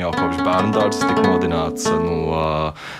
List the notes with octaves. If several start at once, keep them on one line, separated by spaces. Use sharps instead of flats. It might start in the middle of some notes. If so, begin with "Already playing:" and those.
B3 C#4
C#4
C#4
B3
A3
B3
C#4
B3
A3
B3
A3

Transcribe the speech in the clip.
jau kopš bērnu dārza, tiku modināts no uh,